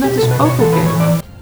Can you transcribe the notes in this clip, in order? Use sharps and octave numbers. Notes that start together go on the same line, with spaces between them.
B1 G4
A4
B2
B4
B2
C#5
E3 A4
B4
A2
C#5
E3
D5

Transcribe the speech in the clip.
dat is ook oké.